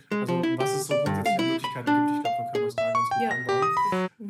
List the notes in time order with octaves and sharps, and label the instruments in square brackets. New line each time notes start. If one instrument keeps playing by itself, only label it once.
[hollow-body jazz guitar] G#3
F3
E4
G4
D5
G2
F5
E4
B5
D4
F5
G#4
[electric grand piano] E5
C#6
G5
A#6
G4
D#6
B5
F#3